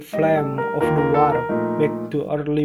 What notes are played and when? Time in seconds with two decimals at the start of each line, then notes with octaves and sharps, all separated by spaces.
0.12 A2 G3 D4 D#5
0.36 A4
0.58 A#4
0.81 D#2 D#3 A#3 F4 A#4
0.98 A#4
1.14 A4
1.32 A#4
1.49 A#2 F3 A3 D#4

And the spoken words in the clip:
flame of the war. Back to early